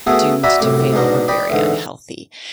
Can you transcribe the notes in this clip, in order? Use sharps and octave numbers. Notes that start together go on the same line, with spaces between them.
A3 B3 F#4 G#4 A4
F#4 D5 E5 G#5 A#5 B5
C2 F#2 A2 D6
G#2 B2 B3 D4 A#5
D5 D#5 G5 B5
G#2 D3 E3